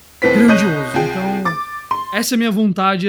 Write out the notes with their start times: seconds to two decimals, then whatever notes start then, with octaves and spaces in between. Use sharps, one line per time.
0.22 F1 C2 E3 B3 C4 B6
0.48 C2 C#5 D#5 F#6 G6 D#7
0.94 C2 F4 G#4 G5
1.45 D6 A6
1.91 C6